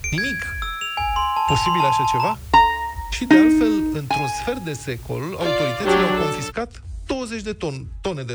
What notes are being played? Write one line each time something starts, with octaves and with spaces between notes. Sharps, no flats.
D7
G#6
E6
F7
G#5
C6
A5
F7
C6
A5
A5
A#5
A#5
D#4
G#5
F4 D5
F#3 D4 G4
A4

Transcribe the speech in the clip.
Nimic. Posibil așa ceva? Și de altfel, într-un sfert de secol, autoritățile au confiscat 20 de ton, tone de